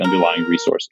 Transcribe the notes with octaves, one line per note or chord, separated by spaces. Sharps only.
A#4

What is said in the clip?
underlying resources.